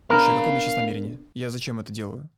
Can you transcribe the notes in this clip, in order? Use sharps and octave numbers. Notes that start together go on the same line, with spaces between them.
B3 D4 A#4 F5 B5